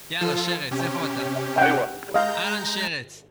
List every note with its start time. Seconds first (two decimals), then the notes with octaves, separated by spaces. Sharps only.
0.21 F3 F4 A4
0.71 C3 C#4 G4
1.58 F#5 G5
2.14 G#3 D#5 F5 A#5 G6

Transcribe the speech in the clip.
יאללה, שרץ, איפה אתה? איווה. אהלן שרץ.